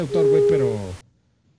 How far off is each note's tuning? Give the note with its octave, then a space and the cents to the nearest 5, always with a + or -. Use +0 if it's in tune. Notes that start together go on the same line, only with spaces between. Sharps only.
G#4 -25